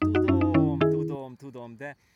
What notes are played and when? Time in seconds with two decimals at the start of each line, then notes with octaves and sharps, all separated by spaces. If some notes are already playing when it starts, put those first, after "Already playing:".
0.02 F#2 D#4
0.15 D#4 F#4
0.28 F#2 C#4 E4
0.41 D#4
0.54 D#3 C#4 E4
0.81 D#3 E4 G#4